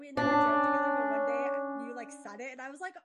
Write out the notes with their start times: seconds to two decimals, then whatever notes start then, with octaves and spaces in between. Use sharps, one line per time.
0.17 C#4 D4